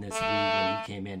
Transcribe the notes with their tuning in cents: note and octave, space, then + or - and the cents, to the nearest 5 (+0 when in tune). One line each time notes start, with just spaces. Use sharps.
A3 +25